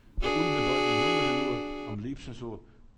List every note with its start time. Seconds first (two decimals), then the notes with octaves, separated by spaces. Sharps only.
0.22 D4 F#4 G#4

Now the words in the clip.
der unbedeutende Junge, der nur am liebsten so